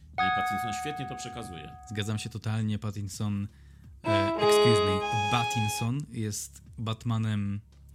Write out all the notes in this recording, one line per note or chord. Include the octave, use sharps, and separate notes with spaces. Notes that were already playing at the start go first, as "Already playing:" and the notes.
F#5 D#6 G#6
E4
G#3 G#4
G#5